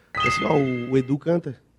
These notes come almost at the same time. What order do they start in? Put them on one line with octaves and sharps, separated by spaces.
B6 D#6 G7 E7 C7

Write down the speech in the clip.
assim, ó, o, Edu canta.